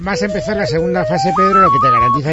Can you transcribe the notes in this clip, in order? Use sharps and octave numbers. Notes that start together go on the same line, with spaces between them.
B4
D#5
E5
D#5
A#4
B4
D#5
G5
D#6
E6
C#6
D#6
C#6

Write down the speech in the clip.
vas a empezar la segunda fase, Pedro, lo que te garantiza